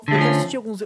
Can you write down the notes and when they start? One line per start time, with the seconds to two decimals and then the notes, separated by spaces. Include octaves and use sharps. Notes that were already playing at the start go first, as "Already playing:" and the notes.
0.08 D3
0.11 A3
0.14 F#3
0.18 F3
0.21 C#4